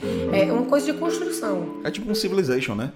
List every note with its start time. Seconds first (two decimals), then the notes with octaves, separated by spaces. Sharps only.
0.01 C4 G#4 A#4 C5
0.28 F3 C4 D#4
0.78 G#4
1.05 E4 F4 A4
1.44 G#3 D4
2.09 A4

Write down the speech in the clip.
Uhum. É uma coisa de construção. É tipo um Civilization, né?